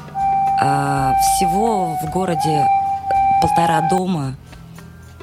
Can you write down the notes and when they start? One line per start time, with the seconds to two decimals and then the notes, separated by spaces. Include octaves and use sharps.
0.15 G5
0.88 G5
1.60 F#5
2.34 G5
2.41 G#5
2.48 G5
3.06 G5
3.43 G#5
3.79 G5